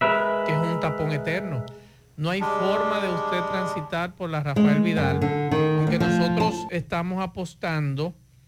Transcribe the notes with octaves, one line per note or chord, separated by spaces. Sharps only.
G#3 A#4 B4 E5
G3 G#3 D4
G#3
F#2
D3
D#3
D2
F3
A5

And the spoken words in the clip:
que es un tapón eterno. No hay forma de usted transitar por la Rafael Vidal, aunque nosotros estamos apostando